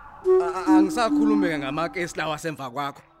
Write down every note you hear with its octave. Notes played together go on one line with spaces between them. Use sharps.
F#4
D#4
D4